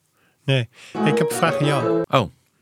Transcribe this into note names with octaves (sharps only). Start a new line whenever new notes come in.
G#3 A3 E4 F#4
A#4
F#4 F5
G4 G#4 C#5
D#4 E4 G4 G#4
E3 A4 C5